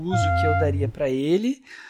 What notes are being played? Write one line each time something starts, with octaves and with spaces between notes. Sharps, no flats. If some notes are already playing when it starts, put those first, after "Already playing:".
A2 F5
F#2
F2
F#2
A2